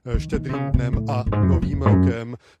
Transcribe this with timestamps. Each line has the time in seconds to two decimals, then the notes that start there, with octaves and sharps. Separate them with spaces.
0.14 D#3
0.34 D#3
0.49 C3
0.53 C#3
0.74 C3
0.93 A2
1.26 F#2
1.32 G#2
1.42 F#2
1.52 E2
1.62 F#2
1.73 E2
1.86 G#2
1.92 F#2